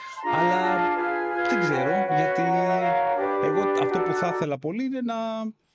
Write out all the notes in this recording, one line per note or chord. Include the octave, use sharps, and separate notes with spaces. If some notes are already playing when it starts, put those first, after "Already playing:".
Already playing: C6
A5
D4 F4 G#4 A#5
D4 F4 G#4 A5
A5
F4 G#4 B4 G#5
F4 G#4 B4
C#4 F#4 B4 G5
F#5
C#4 F#4 B4 F#5
F#4 A#4 C#5
D#5
E5
F#4 A#4 C#5 F5
D4 G4 B4 D5
D4 G4 B4
D#4 F#4 A4 D5
D#4 F#4 A4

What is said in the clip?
αλλά δεν ξέρω γιατί εγώ αυτό που θα ήθελα πολύ είναι να